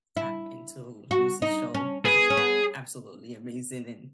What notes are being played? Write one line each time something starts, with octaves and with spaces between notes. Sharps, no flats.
E4
F#4
D#4
C#4
B3 G#4
C#4
B3